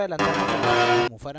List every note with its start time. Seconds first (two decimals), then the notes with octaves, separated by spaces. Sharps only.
0.19 G2
0.34 G2
0.48 A2
0.63 A#2